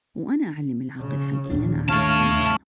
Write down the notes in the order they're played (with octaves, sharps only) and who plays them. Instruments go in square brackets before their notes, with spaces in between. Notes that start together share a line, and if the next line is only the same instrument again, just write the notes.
[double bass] C#3
[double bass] A#1 [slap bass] D#2 D#3 D4
[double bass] A3 [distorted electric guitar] E4 A5 [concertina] C#5 F5